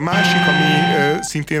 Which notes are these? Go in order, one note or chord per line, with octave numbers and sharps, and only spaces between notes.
F3 F#3 G5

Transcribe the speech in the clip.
másik, ami ö, szintén